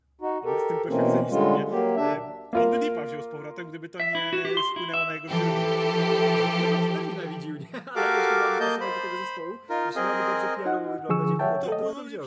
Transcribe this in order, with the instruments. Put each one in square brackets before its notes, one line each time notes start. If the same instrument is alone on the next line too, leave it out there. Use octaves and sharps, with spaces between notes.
[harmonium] D#4 F#4
G4 A4 A#4
B2 E3 A#3 C4 C#4
D3 G3 G#3 C#4 F4
F#3 A#3 G4
D4 E5
[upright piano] A#3 F4 A#4
[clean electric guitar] E5
E4
F#4
G4
C6
E4
E5
[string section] E3 F3 G4 A4
[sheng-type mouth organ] F#4 G4 A4 A#4 F5 D6
A#3 D#5 A5 G6
C5 B5
D#4 F4 A#4
C4 G#4 A#4 D#5
[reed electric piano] D#4 F#4 D#5 F#5
D3 F3 G#4 C#6 E6
C#5 E5 F#5 G5 A5
A4 D#5